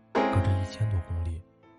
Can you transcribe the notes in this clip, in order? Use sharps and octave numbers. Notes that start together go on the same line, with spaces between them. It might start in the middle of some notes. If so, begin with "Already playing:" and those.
G#3 C4 C#4 E4 G#4 A#4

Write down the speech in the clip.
隔着一千多公里，